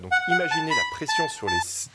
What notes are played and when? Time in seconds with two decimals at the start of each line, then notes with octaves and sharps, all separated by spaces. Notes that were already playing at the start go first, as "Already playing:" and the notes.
0.11 F#5
0.31 F#5
0.51 A5
0.71 B5
1.09 A5
1.48 A5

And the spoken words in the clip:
Donc imaginez la pression sur les